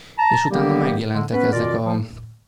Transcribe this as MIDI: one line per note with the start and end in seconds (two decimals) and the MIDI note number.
0.18 0.45 81
0.18 0.45 82
0.50 0.98 51
0.50 0.98 54
0.50 0.98 55
0.50 0.98 58
0.50 0.98 59
0.50 0.98 67
1.13 1.25 50
1.13 1.25 56
1.32 1.52 59
1.32 1.52 61
1.32 1.52 71
1.52 1.75 41
1.52 1.75 47
1.52 1.75 51
1.52 1.75 65
1.52 1.75 70
1.52 1.75 74
1.84 1.97 53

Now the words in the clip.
és utána megjelentek ezek a